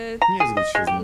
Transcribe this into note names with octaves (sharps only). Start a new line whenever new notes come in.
A#5
G#4
D#5
G#3
G4